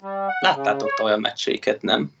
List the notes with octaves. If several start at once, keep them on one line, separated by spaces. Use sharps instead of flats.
G3
F#5
C#3
C#5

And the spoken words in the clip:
Láttátok tavaly a meccseiket, nem?